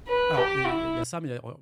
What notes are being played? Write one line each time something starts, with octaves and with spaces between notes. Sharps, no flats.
B4
G4
E4